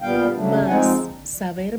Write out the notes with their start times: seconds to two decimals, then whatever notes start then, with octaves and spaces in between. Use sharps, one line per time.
0.02 A#2 G3 B3 F5 G5
0.34 C#3 F#3 A3 D4
0.67 F3 G#3 C4 D#4 F#5 G#5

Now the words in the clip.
más saber